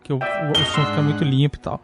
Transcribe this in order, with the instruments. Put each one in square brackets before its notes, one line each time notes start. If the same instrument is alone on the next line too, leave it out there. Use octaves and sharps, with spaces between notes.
[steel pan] D5 E5 G5
[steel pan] D#5 [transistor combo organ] C#6 [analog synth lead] F6 [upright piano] G7
[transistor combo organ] G#2 F#5 [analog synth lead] D4 [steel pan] C6 E6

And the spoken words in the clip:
que o, o, o som fica muito limpo e tal.